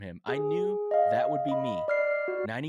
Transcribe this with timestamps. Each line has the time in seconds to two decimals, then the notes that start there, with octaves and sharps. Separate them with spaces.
0.29 G#4
0.91 D#5 F5
1.48 D#5 B5
1.88 D5 F6 C7
2.28 F#4